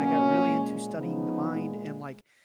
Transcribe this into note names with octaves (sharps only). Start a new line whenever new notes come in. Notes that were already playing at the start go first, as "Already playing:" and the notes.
Already playing: B2 F#3 A#3 C#4
A#2 G#3
C#3 F3 G#3 B3 D#4
A#2 G#3